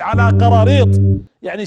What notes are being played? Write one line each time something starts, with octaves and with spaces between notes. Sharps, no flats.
G2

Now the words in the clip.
على قراريط يعني